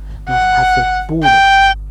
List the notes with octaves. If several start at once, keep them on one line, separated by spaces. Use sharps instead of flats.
F#5
G5